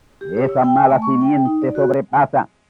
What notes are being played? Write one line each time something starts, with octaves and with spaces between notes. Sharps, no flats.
G4
C#5
E6
G5
G#5
A3
C#6
G5
D#4
D5
F#4